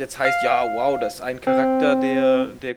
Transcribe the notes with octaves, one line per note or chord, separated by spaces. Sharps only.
F5
C4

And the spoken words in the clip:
jetzt heißt, ja, wow, das ist ein Charakter, der, der